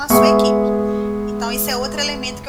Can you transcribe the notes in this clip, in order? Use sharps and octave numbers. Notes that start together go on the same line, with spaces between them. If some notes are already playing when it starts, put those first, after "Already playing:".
G#3 B3 G#4 E5 C#6